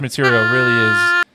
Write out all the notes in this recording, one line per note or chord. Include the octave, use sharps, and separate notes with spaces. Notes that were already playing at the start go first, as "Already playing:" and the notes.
G4
F4